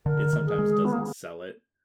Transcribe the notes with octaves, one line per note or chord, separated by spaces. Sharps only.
D3 A#4
D#3
G#4
G#3
B3
A#3